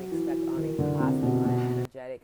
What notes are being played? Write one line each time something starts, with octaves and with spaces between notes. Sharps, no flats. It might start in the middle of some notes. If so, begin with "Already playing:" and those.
Already playing: F#3
E3
D#3
D3
C3
B2
B2